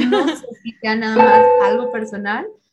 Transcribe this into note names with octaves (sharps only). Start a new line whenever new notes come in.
B4 C5 A5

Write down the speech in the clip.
No sé si sea nada más algo personal,